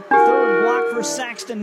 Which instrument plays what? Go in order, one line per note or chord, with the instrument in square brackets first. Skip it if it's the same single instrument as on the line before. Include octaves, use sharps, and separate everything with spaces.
[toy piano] D4 G4 [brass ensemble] E4 F#4 [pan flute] A#4
[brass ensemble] E3 D4